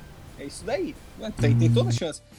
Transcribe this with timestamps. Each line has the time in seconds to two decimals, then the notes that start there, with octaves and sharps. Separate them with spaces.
1.39 A#2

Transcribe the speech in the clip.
É isso daí. Tem, tem toda a chance.